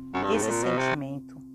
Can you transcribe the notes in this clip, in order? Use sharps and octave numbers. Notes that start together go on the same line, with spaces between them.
F#2
G2
G#2
A2
A#2
B2
C3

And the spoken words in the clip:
esse sentimento